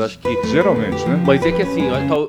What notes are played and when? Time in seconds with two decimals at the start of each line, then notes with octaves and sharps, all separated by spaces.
0.25 B4
0.43 A3
0.61 B4
0.76 D3
0.92 G4
1.06 F3
1.25 G4
1.42 B4
1.63 C#4
1.80 G#3
1.94 C#3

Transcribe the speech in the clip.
Eu acho que. Geralmente, né? Mas é que assim,